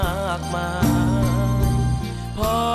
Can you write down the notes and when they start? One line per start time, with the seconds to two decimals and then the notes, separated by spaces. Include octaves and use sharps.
0.82 B1 A#3 D4